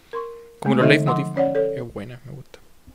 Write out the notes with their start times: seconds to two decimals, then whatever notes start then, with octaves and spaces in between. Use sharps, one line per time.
0.13 A#4 C6 C#6
0.65 G#3 A3 C4
0.80 D3 E3 D#4 A4 D#5 E5
1.07 F3 F#5 C6 D6
1.36 C#4 C#5 D5 F#5
1.55 A4 C#5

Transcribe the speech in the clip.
Como los leitmotiv. Es buena, me gusta.